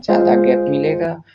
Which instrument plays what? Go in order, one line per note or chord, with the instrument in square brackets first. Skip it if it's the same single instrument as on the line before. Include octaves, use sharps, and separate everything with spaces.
[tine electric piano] G#3 F4 C5